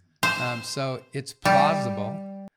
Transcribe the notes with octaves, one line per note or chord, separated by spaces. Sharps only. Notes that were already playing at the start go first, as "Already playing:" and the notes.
C5
G3